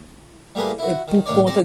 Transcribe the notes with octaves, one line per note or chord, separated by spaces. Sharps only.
G3 A3 A#3 G#4 B4
E4 F#4
D#3
A1 D#3 D4 C#5 D5
C4 A4 D5 A5 A#5